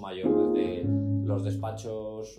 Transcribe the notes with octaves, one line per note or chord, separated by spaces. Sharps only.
A#3 C4 D#4 F4 G#4
G#2 C#4